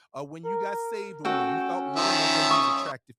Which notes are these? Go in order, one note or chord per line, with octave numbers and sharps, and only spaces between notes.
A#4
C#4 F#4 A4 G5
D#3 F3 E5
C#6 D#6